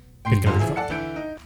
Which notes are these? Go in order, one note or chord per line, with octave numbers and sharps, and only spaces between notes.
G5 C6 C7
C#2 D3 C#4 F4 C6
E3 F3 G#4 E5
A4 D5 F#5 A5 C#7
D3 E3 E5 G6 D7
D#4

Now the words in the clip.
perché mm. l'avete fatto.